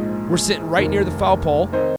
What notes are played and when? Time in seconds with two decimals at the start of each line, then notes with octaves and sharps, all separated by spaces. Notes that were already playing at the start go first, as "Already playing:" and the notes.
Already playing: A#1 G#2 F3 G#3 G#4
0.78 F1 D#2 D#3
1.72 D#3 C4 D#4 C5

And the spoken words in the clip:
we're sitting right near the foul pole